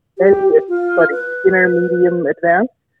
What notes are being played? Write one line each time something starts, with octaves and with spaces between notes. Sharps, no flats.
G4
F4
B4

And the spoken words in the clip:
any anybody, beginner, medium, advanced,